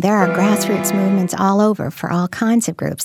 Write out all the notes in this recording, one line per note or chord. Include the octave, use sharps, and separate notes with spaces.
E3 G3 B3 F4 B4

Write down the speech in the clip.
There are grassroots movements all over for all kinds of groups.